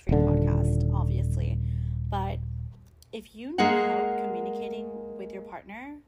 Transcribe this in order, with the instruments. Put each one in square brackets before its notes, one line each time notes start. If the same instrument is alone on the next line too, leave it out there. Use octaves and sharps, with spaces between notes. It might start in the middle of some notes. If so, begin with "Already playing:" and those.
[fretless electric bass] D#1 D3
[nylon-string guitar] G#3 A#3 G#4 A#4 F#5